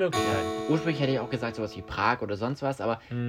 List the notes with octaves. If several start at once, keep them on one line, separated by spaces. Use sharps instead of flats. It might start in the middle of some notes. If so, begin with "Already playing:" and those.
A3 E4 F#4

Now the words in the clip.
Möglichkeiten. Ursprünglich hätte ich auch gesagt, sowas wie Prag oder sonst was, aber Mhm.